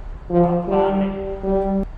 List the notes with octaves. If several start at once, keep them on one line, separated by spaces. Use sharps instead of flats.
F3
G3
G3